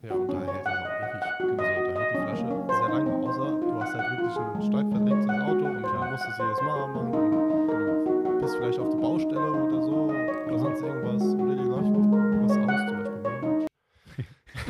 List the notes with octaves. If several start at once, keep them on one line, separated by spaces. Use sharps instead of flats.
F#4
C#4
C#5
F#5
D#5
F#5
F#5
F#4
D#5
F#4
D#5
C#4
A#3
C#4
C5
D#4
C4
C5
D#4
F4
F#5
F#5
F4
G#4
G#3
G#4
G#3
C#5
F#5
F#4
F#5
C5
F#5
F#5
C5
C5
G#4
A#3
D#4
D#4
D#4
A#4
D#4
F#4
F#4
A#4
F#4
D#4
D#4
D#4
C5
D#4
D#4
D#4
D#5
C#5
D#4
C#5
A#4
G#3
F#4
F#4
F#4
G#3
G#3
A#4
G#3
C#5
F#5
A#4
C#5
C#5
D#4